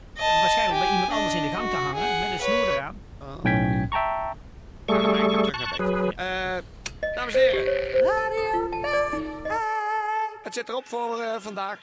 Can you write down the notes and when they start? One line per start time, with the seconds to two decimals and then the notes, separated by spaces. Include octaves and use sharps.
0.18 D#5 A5
0.71 G4 G#5
1.11 D4 D#5
1.57 F#4
1.95 G#4 F#5
2.41 B4 C#5
3.44 B1 A2 C#4 G5 G#6 B6
3.92 E5 G5 A5 A#5 C#6
4.88 G3 A3 G#4 A4 C#6
5.54 A5 C#6 F#6
5.79 F#3 G#4 B4
7.03 D#5
7.34 C5
7.53 G4
7.67 C#5
7.94 C5
8.17 A5
8.37 D#6
8.54 F4
8.73 A5
8.93 D5
9.13 D#4
9.45 D#5